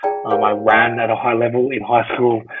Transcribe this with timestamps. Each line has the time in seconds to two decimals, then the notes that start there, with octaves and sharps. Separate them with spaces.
0.03 F4 G#4 D5 G5 A5 A#5
0.30 F4 G4 A#4 B4 C#5 F5
0.70 E4 D#5 F5 G5 G#5 C#6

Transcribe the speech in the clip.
Um, I ran at a high level in high school.